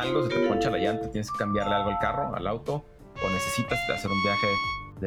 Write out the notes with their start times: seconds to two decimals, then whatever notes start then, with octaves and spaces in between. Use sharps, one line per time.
0.01 D#4 F4 C5 C6
0.30 B3 F4 G4 A#4 C#5
0.43 E4 A4 F5
1.28 D6
1.60 F5 A5 E6
3.18 C#5
3.70 F5
4.08 C#6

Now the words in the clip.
algo, se te poncha la llanta, tienes que cambiarle algo al carro, al auto, o necesitas hacer un viaje de